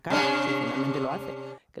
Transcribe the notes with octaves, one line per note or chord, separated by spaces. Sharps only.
C3 C#4 D4